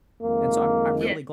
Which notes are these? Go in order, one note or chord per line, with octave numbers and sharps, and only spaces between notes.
F2 D#3 G#3 A#3